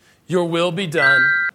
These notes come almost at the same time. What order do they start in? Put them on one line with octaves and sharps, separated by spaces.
B6 G6 F6